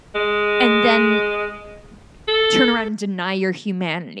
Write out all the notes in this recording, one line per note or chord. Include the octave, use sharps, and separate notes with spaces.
G#3
A4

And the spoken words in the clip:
and then turn around and deny your humanity.